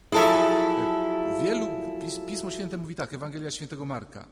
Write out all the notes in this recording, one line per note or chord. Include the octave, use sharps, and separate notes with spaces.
F3 F#3 E4 G#4 A4 E5